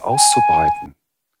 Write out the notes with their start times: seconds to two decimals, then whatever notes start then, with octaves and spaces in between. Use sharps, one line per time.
0.09 G5
0.15 G#5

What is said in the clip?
auszubreiten.